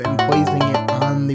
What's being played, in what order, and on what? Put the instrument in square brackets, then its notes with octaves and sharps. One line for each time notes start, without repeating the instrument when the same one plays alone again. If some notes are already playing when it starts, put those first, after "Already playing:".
[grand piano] A2 [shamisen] E4
[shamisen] F#4
[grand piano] G2 [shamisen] G4
[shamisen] F#4
[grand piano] A2 [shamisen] E4
[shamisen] D4
D4
D4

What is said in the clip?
and placing it on the